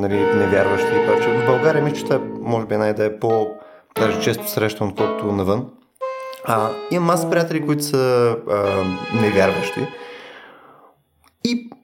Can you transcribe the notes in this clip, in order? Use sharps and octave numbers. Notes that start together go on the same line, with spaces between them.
A1 B2 A4 A#4 F#5
D#5
G1 E2 G#2 A3 A4 E5
G#3
A3 C#4 B4 D#5
C5
G#4
E3
D3
G#4 B4 G#5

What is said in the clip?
нали, невярващи и прочее, в България мисля, че това е, може би една идея по даже често срещан, отколкото навън. А, имам маса приятели, които са а, невярващи и